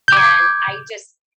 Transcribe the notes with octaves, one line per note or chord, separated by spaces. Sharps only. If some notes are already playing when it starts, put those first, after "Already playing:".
D6 G6 G#6